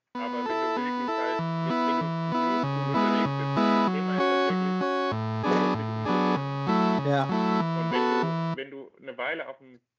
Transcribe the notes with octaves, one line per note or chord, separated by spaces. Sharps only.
B3
E4 A4
B3
E4 A4
E3
B3 E4
E3
B3 E4
C#3
G#3 B3 E4
C#3
G#3 B3 E4
F#3
C#4 F#4 C#5
F#3
C#4 F#4 C#5
A2
F#3 B3 D4 G#4
A2
F#3 B3 D4 G#4
C#3
F#3 A3 E4
C#3
F#3 A3 E4
E3
B3 F#4 A4
E3